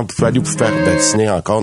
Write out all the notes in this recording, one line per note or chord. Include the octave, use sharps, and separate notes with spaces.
D#3 G3 G#3
D#4 C5 C#5